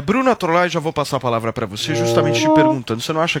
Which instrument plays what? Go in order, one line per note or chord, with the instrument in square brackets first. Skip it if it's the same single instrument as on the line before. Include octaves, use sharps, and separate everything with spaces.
[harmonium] A#2
D#4